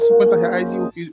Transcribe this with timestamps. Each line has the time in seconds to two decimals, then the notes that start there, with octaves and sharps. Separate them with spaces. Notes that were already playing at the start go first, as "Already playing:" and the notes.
Already playing: D#4 A#4
0.09 A#3 F#4
0.24 A#3 G#4
0.39 C#4 C5
0.54 C#4 C5
0.69 C3 D#5